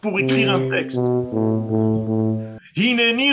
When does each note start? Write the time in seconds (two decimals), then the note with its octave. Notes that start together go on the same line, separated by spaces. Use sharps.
0.19 C3
0.94 B2
1.32 A2
1.70 A2
2.07 A2